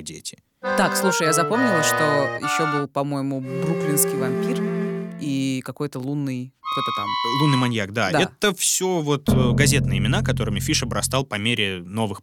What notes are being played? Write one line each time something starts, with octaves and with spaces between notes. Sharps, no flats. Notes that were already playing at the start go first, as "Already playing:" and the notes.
G3 B3 C5
A#4
D3 E5
A#2 B3 D#5
D4 F#5 F6
F3 G4 C#5
F3 A3
C6 C#6 D#6
B5
F1 C3 G#3 A#3